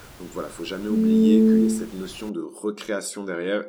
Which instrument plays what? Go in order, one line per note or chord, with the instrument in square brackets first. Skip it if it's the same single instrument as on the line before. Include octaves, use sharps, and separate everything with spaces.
[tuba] A3